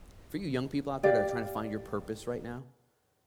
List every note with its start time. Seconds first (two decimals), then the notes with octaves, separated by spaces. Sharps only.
1.03 G4 D5 F5